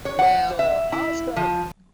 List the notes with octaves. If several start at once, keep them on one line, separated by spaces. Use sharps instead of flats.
C#5
F#5
E5
E4
F3